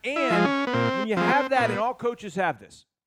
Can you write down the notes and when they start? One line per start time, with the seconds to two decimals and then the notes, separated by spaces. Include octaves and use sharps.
0.16 E4
0.30 F3 G#3
0.45 C#4
0.67 B3
0.73 A#2 C4
1.17 F3 G#3 C4
1.56 C4
1.60 A#2 B3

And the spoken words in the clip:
And when you have that, and all coaches have this,